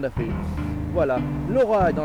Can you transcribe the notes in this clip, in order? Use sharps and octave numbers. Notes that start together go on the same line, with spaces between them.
A#1 D3 D#3 A#3
E1 D#2 F3 G3
D#2 G#2 C3 D4
C2 D3 B3 D4
E1 F3 G3 C#4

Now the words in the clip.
d'avril. Voilà, Laura est dans